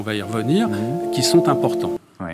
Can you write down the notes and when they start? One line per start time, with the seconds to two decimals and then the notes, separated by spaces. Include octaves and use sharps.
0.15 F3 F5
0.44 D4
0.73 F4
1.02 A3
1.31 F3
1.61 D4